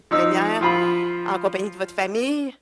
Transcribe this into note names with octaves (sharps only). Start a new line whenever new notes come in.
F3 D#4 E6
F3 F4 B5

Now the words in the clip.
de plénière en compagnie de votre famille.